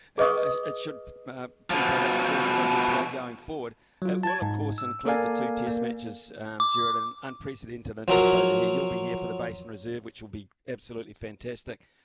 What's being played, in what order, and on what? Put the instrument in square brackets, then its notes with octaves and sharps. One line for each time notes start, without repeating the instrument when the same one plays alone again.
[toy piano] G#4 B4 D#5 C#6 D#6
[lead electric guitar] B2 F3
[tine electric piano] F#3 F4
A5 G#6
G#2
E6
A#3 A4 A#4 D5 F5 G#5
A#3
[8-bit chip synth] D6
[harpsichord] F3 F#3 A#4